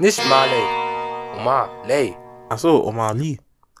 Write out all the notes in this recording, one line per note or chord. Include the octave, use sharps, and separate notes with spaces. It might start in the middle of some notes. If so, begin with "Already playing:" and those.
B2 A#3